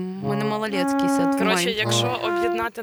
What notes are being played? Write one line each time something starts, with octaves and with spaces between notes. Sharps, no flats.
C#3
C#4
A#2
F4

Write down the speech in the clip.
мене малолетський сет. Коротше, якщо об'єднати